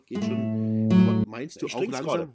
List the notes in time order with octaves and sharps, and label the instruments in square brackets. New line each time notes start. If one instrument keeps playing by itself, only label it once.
[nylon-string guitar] G#3
[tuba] A2 [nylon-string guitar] A3
[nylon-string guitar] F#3